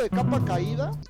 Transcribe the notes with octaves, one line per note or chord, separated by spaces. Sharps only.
F#3
C3
B3
A2
D3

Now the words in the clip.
de capa caída,